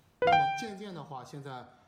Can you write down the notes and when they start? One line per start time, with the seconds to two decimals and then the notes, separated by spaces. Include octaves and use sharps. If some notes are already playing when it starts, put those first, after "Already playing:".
0.22 B4
0.27 F5
0.32 G5